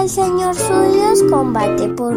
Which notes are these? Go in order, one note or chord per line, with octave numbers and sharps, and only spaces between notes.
A#2 C#4 A4
G4
C4 D5 D#5